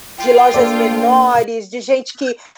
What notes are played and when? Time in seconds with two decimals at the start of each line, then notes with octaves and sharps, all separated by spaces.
0.18 F4 G5
0.54 A#3 D4 A4 C5 D5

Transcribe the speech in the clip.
de lojas menores, de gente que,